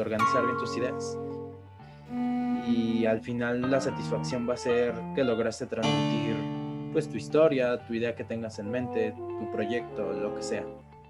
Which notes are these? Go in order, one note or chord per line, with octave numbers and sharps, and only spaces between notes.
C#3 A#3 C#4 A#5 C6 C#6
B3
F#3 D4 C5 D#5 D#6
D#3 A#3 A#4
A4
F4 D#5
F3
F5
D3 A3
B3 B4
F4
A2 C#3 C4 G#4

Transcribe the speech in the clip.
organizar bien tus ideas. Y al final la satisfacción va a ser que lograste transmitir, pues, tu historia, tu idea que tengas en mente, tu proyecto, lo que sea.